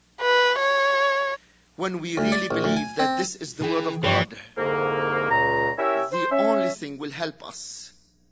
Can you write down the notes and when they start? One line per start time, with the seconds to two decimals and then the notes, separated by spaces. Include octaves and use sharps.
0.21 B4
0.60 C#5
2.17 D2
2.32 D5
2.51 A#1
2.64 D2
2.77 G#5
2.99 C4
3.62 E3 G#4 G5
4.04 G2 E3 F3 G4 C#5
4.57 C2 F2 G#2 D3 A#3
5.30 C#2 A#2 A#5
5.77 C#4 E4 G4 A#4 C#5 E5
6.12 C5
6.30 C#4 E5